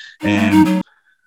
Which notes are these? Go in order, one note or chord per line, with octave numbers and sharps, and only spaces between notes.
D#4
A3
D#4
F#3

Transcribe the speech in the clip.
Um,